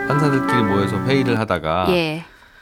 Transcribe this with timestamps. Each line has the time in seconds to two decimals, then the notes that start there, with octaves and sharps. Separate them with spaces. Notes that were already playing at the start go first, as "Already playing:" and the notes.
Already playing: B2 F#3 A3 C#4 G4
0.10 E4
0.48 A4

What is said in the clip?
판사들끼리 모여서 회의를 하다가 예.